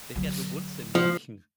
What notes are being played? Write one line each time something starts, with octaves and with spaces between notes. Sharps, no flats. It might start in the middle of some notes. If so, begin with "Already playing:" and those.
D3 F#3
F3